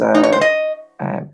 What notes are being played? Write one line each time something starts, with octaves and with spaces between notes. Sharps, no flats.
D#4
C#5
C5
D#5